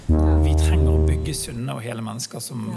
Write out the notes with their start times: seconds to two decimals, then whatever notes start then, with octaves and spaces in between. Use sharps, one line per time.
0.09 D#2